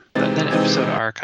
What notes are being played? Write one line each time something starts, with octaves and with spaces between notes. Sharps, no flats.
C3 E3 G#3 C4 D#4 A6
C3 E3 G#3 C4 D#4 G#6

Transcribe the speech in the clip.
that that episode arc.